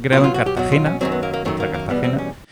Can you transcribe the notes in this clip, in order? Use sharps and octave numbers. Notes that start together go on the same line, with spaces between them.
B2 F#3 F4
F4
F#4
G4
B2 F#3 F#4
F4
C#4
F#2 D#3 F#3 C4
B3
A#3
A#3
F#2 D#3 F#3 A3
A#3
A#3
E2 B2 G3 B3
C4
C#4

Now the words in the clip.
creado en Cartagena, nuestra Cartagena,